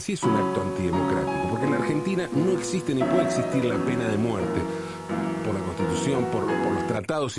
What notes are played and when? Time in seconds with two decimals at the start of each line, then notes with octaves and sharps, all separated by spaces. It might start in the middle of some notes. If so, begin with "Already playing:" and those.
0.22 C#3 F#3 C#4 B5
0.93 C#3 F#3 C#4 A#5
1.27 G#5
1.61 A#2 G#3 B3
2.32 A#2 G#3 B3
3.01 E2 D#3 F#3 C#4 E5
3.18 E5
3.36 D#5
3.52 B4
3.70 E2 D#3 F#3 C#4
4.40 F#2 E3 A#3 A#4
5.09 F#2 E3 A#3
5.79 F#2 E3 B3 A#4
6.14 F#4
6.48 F#2 E3 B3 G#4